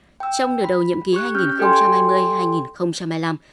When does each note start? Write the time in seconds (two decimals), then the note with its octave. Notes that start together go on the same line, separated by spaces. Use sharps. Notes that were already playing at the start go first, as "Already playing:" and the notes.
0.20 G5 E6
0.64 B5
1.13 G4 C#6 F#6
1.35 C#4 F6 G6
1.59 G4 A4 D5 G5 G#5 C6